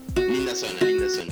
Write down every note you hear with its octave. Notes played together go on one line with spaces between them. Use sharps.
F#4
F#4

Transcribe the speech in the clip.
Linda zona, linda zona.